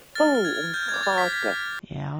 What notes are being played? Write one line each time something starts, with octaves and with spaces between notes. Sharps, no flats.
F6 A6
F6
G#6
F6
F6 G6
G#6
D6
A6
F6
B6
F6 B6
F6